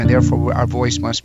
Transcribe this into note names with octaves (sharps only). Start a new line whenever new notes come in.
F2 A#2 D3 D4